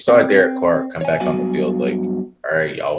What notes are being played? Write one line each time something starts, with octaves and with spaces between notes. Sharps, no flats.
C4
C#5 G#5
G2 F#3 B3 F#4 F5 G#5